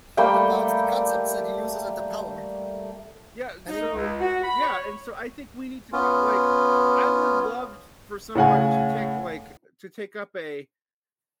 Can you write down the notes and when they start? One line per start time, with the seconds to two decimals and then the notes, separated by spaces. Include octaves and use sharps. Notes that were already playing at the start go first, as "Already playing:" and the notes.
0.17 G3 A3 A#3 G5
3.68 D#4
3.94 C#2
4.20 F#4
4.43 B5
4.62 C#5
5.92 B3 C#4 F4
8.35 A2 C#3 F#5 G#5